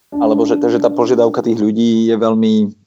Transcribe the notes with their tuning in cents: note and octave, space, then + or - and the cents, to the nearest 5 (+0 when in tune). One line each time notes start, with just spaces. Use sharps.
D4 -20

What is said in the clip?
alebo že, že tá požiadavka tých ľudí je veľmi